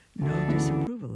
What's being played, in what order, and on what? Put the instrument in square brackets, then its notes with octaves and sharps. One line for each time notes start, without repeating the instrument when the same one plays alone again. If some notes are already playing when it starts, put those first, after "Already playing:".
[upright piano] D2 [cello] D3
[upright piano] C#3 E3 B3 E4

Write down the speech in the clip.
no disapproval